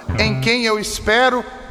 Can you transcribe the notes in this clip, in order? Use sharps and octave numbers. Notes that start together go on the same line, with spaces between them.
E2
A2
E2
C3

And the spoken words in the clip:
em quem eu espero